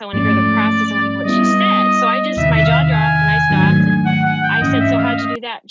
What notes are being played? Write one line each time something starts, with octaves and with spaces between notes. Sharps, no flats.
G#2 F3 A3 C#4 D5
G3 B3 E4 D#5
E2 C3 D#3 E5
E5
F5
G#5
G#2 D#3 F#3 A3 D4
F#5
F#5
G5
G#2 E3 A3 C#4 D#5
E5
F5
D#5